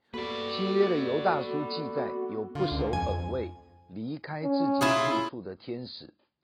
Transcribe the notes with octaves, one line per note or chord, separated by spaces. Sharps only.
A#3 B3 F#4 A4 B4 D5
D3 F4
C#2
F2 G#5
C#4
E4 F4 G#4